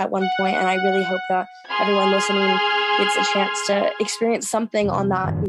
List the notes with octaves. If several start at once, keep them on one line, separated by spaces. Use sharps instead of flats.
F#5
G#4 C6 F6 G#6
F1 F2
F#2 A2 D#3